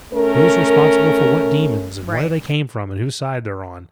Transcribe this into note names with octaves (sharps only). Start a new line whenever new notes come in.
A3 C#4 A#4